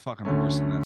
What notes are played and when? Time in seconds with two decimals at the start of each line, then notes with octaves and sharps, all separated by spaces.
0.25 D2 D3 A3 C#4